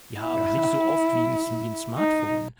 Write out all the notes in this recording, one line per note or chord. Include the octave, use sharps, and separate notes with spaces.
E4
D#4